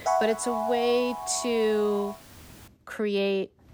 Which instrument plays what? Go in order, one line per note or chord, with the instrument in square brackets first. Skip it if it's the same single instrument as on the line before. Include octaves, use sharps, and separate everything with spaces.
[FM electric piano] E5 F#5 G#5 B5 C#6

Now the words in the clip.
but it's a way to create